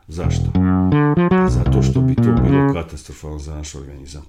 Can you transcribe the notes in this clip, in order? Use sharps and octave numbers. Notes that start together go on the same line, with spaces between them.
E1
F#2
D3
F3
F#3
B1
C2
C3
A#2
B1
C#3